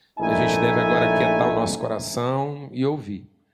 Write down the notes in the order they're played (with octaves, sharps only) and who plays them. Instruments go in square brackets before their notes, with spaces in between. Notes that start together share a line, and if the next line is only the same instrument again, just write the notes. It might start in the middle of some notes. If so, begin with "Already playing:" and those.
[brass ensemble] A#1 A3 D#4 E4 G#5